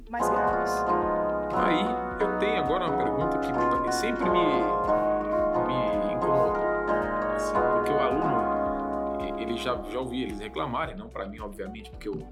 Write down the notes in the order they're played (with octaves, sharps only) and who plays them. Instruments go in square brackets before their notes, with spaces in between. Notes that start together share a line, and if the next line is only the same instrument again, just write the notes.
[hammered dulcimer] A#2 F3 G#3 B3 G#4
F#4
F4
F3 G#3 D#4
F#3 B3 F4
F#4
F#3 B3 D#4
C#3 F#3 B3 D#4
F4
B2 A#3 F4
F#4
A#2 F3 G#3
F4
D#3 G#3 D#4 F#4
F#4
F4
F3 B3 D#4 F4
G#4
F3 G#3 D#4 G#4
A#4
A#2 G#3 D#4
C#5
B2 G#3 B3 F4 F5
F#5
D#3 G#3 C#4 F4 G#5